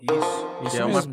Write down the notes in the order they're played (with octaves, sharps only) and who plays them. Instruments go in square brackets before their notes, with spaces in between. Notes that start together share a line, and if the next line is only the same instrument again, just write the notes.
[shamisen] D#3
F3
F3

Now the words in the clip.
Isso. Que Isso é uma mesmo.